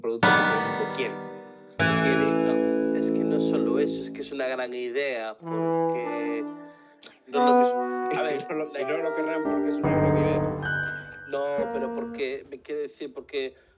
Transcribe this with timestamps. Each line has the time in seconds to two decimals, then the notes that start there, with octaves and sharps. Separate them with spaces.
0.23 D#3 G3 B3
1.80 A1 E3
5.43 E3
6.04 D4
7.34 B3
7.72 F#4
8.80 G4 E5
8.98 A#4
9.17 D#4
9.31 D#4
9.45 D4 G4 E5
9.83 D1 G1 D3 D#4 G5 C7
10.62 F#6 G6
11.58 A#3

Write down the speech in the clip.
producto que todo el mundo quiere. Lo quiere No, es que no solo eso, es que es una gran idea porque no es lo mismo. A ver, y no, lo, y no lo querrán porque es una gran idea. No, pero porque, me quiere decir, porque